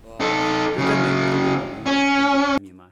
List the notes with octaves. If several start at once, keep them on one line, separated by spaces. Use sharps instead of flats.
D#4 A4
C#3 F#3
C#4